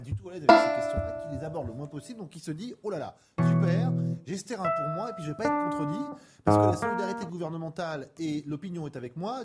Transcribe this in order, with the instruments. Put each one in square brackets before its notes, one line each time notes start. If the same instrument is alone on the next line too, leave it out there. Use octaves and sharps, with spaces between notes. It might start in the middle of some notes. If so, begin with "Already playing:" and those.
[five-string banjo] D4 E4 F5
[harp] B2 E3 C#5 C#7
[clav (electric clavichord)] E5
D4
G#2
A#3